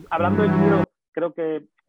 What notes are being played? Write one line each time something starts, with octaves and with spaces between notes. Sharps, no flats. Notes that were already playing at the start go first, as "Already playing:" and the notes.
G2 E3 F#3